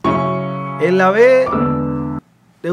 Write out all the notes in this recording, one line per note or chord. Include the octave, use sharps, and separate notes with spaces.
C#3 F#3 C#4 E4 C#6
D6
E2 D3 G#3 B3 D4 E6